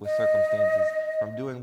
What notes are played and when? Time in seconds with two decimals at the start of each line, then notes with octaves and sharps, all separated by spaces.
0.05 D#5